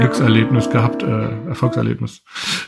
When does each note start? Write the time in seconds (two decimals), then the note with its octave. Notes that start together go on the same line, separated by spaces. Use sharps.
0.03 D4
0.17 C4
0.29 A#3
0.56 E4
1.63 E4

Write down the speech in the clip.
Glückserlebnis gehabt, äh, Erfolgserlebnis